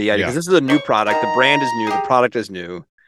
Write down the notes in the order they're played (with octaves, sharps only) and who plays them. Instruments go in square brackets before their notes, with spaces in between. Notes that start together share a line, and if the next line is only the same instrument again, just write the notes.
[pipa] C5 C#5 C#6
[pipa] D3 D#3 [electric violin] A#5
[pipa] G4 G#4